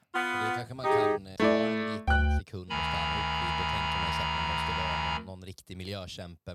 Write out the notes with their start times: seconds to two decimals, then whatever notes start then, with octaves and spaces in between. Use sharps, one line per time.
0.14 B3 F4
0.84 D#4 G4 G#4
1.40 A3 E4 D5
2.08 D2 G5 F#6
2.70 D2 D#3 G#5 A#5 B5